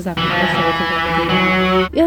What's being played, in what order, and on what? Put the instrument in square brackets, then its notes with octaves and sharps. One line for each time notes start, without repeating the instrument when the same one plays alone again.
[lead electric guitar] E3
F3
E3
E3
F#3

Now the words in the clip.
زمینه ارتباط والدینم یا